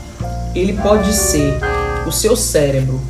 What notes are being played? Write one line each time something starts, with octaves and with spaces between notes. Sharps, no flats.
D2 A3 E4 F4 G4
D5
G3 F#4
D#5
C3 C4 D4 G#4 F#5 G6